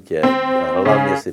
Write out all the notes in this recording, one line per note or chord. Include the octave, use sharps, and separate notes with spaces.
C4
C#3 C#4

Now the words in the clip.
tě, hlavně si